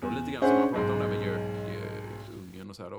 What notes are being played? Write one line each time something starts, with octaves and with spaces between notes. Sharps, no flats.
E2
C#4 D4 G#4 C5 E5 F#5
B1 G#2